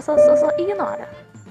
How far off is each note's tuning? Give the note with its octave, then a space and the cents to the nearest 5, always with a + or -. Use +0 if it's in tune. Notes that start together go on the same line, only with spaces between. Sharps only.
D5 +20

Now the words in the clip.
só, só, só ignora.